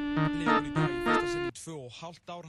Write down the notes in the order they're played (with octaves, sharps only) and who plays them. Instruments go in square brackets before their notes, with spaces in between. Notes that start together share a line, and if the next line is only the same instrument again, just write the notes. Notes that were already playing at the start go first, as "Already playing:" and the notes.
Already playing: [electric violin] D4
[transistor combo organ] D#3
A#3 D#4 A4
[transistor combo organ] D#3 [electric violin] F4
[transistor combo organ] A#3 D#4 A4